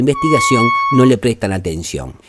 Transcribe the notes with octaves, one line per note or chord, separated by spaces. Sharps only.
C#6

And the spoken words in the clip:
investigación no le prestan atención.